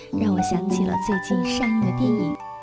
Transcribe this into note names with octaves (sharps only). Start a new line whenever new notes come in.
G2
F#5
F#3
F#3
A#5
A6
B3
C7
B2
G#3
D4